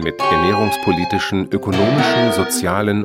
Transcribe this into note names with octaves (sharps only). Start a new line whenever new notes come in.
G4 C#5 G#5
B2 G3 A#3 E4
B3 E4 A#4 F#5 A#5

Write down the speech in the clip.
mit ernährungspolitischen, ökonomischen, sozialen